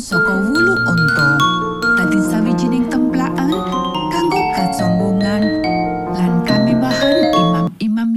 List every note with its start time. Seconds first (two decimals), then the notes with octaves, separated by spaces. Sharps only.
0.12 A3 F6
0.34 C4
0.54 A#2 F6
0.76 A#2 F6
0.98 A#3 F6
1.08 F#6
1.19 D#4 F6
1.40 F3 C#6
1.61 A4
1.82 A#3 F6
2.03 D#4
2.25 F3
2.46 F3
2.67 A#3
2.88 D#4
3.09 F3
3.30 F3
3.52 F#3 D#6
3.72 C4 C6
3.85 C6
3.94 D#3 A#5
4.15 D#3 A#5
4.32 F#5
4.36 A3 A5
4.57 C#4 F5
4.78 A2 D#5
5.00 A4
5.21 A3 D#5
5.42 D#4 D#5
5.64 F3 F#5
5.85 A#4
6.06 F3
6.27 A#3
6.48 C3 D#5
6.69 C3
6.90 C4 D#5
7.01 C#5
7.12 D#4 D#5
7.23 F5
7.33 A3 C#6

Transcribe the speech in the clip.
saka wulu onta dadi sawijining templakan kanggo kasombongan lan kamembahan imam-imam